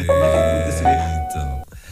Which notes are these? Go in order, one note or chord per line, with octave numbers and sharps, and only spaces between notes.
C#5
D#5
E5
F#5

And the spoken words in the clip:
É, como é que aconteceria? Então,